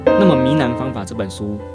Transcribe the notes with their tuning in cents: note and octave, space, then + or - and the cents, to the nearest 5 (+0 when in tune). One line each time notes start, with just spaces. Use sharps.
A#3 +0 D#4 +0 C5 +0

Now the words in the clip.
那么《迷男方法》这本书